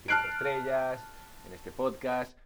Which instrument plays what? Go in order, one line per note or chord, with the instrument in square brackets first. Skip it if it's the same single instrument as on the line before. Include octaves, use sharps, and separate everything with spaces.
[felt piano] A5 F6 F#6 C7 D7